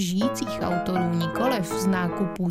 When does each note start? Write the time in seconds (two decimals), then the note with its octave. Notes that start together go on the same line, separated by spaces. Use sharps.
0.21 A2 C#5
0.47 D#5
0.59 E3 G#3
0.71 F5
0.96 A2 F#5
1.21 C5
1.33 E3 G#3 C5
1.46 B4
1.71 A2 A4
2.08 E3 G#3